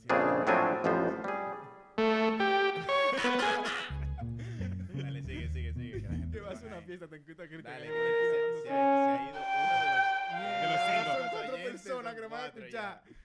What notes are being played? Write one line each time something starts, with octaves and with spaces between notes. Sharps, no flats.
A#1 F2 C#3 C4 D4 G#4
A2 F3 F#3 C4 D4 G#5
A1 F2 F3 B3 C5
G3 G#4
A3
G4
C#5
B3
G#4
C#2
A#2
F#2
C#3
D1
D#2
B2
G#1
E2
A#4
C#4
G5
F5